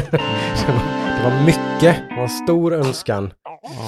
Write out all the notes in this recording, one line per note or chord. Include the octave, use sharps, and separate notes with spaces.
C2 C4 D4 A4 C5 A#5
G4
B3 D#4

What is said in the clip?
Mm. det, var, det var mycket, det var en stor önskan.